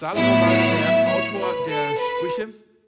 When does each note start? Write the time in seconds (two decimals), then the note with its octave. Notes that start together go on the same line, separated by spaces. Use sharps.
0.16 A2 F#3 B3 E4 E5
0.46 C#5
0.77 E5
1.07 C#5
1.38 B4
1.68 A4
1.98 B4